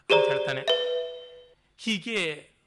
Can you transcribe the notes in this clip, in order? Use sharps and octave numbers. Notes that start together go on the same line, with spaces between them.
G4 G#4 C5 D5 A#5
B4 E5